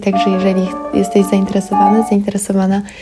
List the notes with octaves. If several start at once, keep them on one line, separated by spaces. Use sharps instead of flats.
D4 F5
C#5
F#4
D5
C#5
D4 C#5
D5
D5
A4 F5
D4
F#4
D4 G#5
F#5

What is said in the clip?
Także jeżeli jesteś zainteresowany, zainteresowana